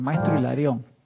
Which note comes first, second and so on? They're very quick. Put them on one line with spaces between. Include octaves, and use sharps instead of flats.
F3 G3 A2 D3 G#3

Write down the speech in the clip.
maestro Hilarión.